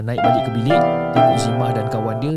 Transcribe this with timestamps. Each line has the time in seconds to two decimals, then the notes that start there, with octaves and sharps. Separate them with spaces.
0.18 F5
0.24 C3 E5 G5
0.70 E3 B3 D5 F5
1.16 C3 E5 G5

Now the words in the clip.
Naik balik ke bilik Tengok Zimah dan kawan dia